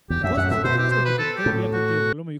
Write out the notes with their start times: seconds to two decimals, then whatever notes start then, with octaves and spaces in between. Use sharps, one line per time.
0.10 E2 G4
0.24 F#2 E5
0.37 F#2 F#5
0.51 A2 E5
0.64 B2 C5
0.78 G4
0.91 C5
1.05 B4
1.19 A4
1.37 G4
1.46 A2
1.73 F#4